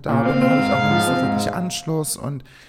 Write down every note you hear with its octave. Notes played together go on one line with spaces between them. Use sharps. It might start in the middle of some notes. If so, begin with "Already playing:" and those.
A#2
C4 F5
C4
G#2
G#2
F3
C4
G#2